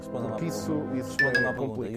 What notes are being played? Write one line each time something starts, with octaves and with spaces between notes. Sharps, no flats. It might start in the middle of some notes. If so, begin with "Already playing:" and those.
Already playing: G#2 E3 G#3 C4
D#2 D#3 G3 C4 A6
G#6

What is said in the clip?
Responda porque isso, isso é complicado.